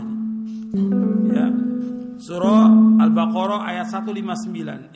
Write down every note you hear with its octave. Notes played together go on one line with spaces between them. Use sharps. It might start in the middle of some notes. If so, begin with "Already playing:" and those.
Already playing: A3
G3
B3
A3
B3
A3